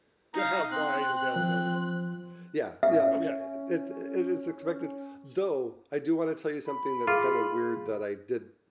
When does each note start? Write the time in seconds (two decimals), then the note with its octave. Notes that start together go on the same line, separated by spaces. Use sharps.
0.34 D#4 F5 A#5
0.71 C4 F#6
1.36 F3
2.83 C#4 E5
6.67 B5
7.07 F4 G#4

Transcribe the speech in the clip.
to have wide availability. Yeah, yeah, Okay. yeah. It it is expected. Though I do want to tell you something that's kind of weird that I did